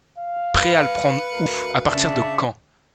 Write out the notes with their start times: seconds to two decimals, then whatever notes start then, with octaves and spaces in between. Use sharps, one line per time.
0.18 F5
0.61 B4 C#7
1.32 D2 A#4 F5
1.88 C#3 D4 D5 E5 A5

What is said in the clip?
prêt à le prendre où? À partir de quand?